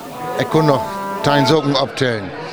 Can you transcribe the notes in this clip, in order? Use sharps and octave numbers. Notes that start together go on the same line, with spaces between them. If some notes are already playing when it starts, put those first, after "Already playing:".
B3
A3
G3
A3